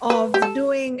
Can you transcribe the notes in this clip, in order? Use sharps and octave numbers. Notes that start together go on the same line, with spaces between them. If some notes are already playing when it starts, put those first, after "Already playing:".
B4
G4
A4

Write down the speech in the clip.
of doing